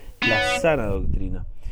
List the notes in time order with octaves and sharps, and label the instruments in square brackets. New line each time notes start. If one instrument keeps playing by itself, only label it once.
[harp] F#1 F#2 F#3 D#4 [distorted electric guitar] B3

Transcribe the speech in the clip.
la sana doctrina.